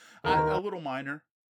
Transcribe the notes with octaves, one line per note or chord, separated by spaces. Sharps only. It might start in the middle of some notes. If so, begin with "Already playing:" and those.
D#2 D#3 A#4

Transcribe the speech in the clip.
I, a little minor.